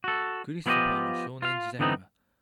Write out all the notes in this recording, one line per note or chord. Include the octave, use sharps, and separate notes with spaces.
F#4 A4
F3 B3 E4 F4 G4 D#5
F4 F5
D3 E3 B3 C4 D#4